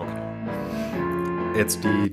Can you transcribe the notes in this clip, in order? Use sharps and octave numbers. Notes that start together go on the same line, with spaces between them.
A1 A2 E3 A3
A3
D2 C#3 E3 G3 A#3
A3
F2 C#3 F3 C#4 F4
F2 E3 A3
A2 F3 C#4 E4 F4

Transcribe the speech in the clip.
okay. Jetzt die,